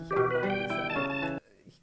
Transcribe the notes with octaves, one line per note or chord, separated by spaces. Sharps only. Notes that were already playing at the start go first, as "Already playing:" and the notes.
Already playing: E3
G4
B2
B4
G3
G5
E4 G5
A5
C#3
A5
E3